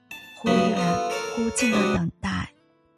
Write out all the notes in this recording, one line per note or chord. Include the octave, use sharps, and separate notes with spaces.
A5
G2 C#3 F#3 B3 B5
B3 F4 A4
A4 A#4 C#5 A5
B4 C#5 G#5 A5 B5 C#6
C3 G#3 D4 E4 F#4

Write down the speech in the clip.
忽远忽近的等待，